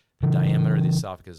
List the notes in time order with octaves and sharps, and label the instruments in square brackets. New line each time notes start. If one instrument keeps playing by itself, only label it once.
[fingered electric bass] C#3 E3